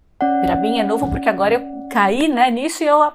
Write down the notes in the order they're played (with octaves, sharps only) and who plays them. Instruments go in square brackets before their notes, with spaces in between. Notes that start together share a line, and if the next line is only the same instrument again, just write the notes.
[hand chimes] C#4 D5 F#5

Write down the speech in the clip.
Para mim é novo porque agora eu caí né, nisso e eu,